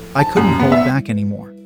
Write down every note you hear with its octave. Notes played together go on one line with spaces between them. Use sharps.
A5
F#2
B3
E5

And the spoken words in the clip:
I couldn't hold back anymore.